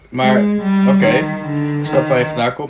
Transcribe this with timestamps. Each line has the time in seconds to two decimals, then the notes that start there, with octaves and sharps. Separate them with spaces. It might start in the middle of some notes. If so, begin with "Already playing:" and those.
0.21 G#3
0.63 G3
1.04 D#3
1.46 D3
1.88 D#3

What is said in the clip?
Maar... Oké. Ik snap waar je vandaan.